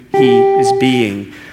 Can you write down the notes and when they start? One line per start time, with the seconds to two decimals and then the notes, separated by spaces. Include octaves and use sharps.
0.14 G4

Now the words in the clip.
he is being.